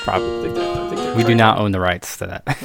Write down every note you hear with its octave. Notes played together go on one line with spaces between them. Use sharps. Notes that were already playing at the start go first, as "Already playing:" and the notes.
Already playing: A#4
A#2
F3 G#3
B2 G#4
F4